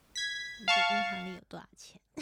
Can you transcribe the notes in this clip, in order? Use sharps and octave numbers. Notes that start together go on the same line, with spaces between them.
G#6 B6
F5 A5 C#6